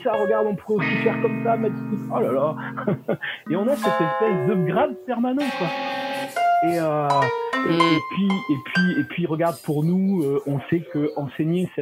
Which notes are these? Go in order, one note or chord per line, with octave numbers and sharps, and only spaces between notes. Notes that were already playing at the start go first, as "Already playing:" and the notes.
C#5
C3 D#3 A3 D#4
A3
C5 E5 G#5 C6 G#6
F#4 D5
C4 C#4
F5
B5
A#4
C4
C6
C6
G6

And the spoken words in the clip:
ça, regarde, on pourrait aussi faire comme ça, mettre, oh là là. et on a cette espèce de grade permanent, quoi. Et euh, Mm. Et, puis, et puis, et puis, regarde, pour nous, euh, on sait que enseigner, c'est